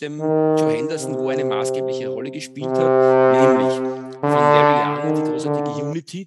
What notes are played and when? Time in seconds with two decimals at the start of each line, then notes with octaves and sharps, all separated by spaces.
0.20 D#3
1.01 C3
2.62 C3
4.23 D3
5.04 D#3
5.44 D3